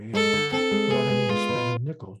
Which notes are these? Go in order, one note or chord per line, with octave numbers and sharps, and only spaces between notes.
G#3 A4
D3
C4 A4
G#3
B3 G#4
G#3
G#3 F4
B2